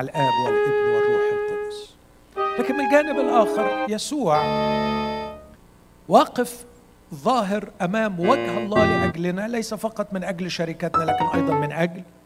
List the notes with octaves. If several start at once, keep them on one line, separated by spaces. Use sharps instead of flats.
A#5
G#4
G4 D#5
G#5
D4 E4 G#4
D#4 C5 G5
D2 A4 D#5
A#2
F#1 F2 A#2 G4
E6
F#5
A#5
C#4
A4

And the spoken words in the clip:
الآب والابن والروح القدس. لكن من الجانب الآخر يسوع واقف ظاهر أمام وجه الله لأجلنا ليس فقط من أجل شركتنا لكن أيضا من أجل